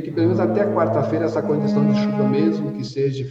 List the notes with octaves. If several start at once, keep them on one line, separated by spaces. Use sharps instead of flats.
A2
G#3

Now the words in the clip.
que pelo menos até quarta-feira essa condição de chuva, mesmo que seja